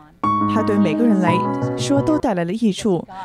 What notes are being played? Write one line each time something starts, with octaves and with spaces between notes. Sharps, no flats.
G#2 C#6
G#2
D#4
G#3
D#4
G#3
B2 B5
C#4
B2
B2
B2